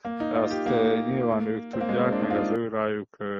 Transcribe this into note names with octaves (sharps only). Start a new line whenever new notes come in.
A#3
D#4
F4
G4
A#3
C4
A#3
G#3
C4
D4
D#4
F4
D#4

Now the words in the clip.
Ezt nyilván ők tudják, meg az ő rájuk